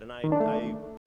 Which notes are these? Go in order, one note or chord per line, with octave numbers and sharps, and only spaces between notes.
D#3
D4
A3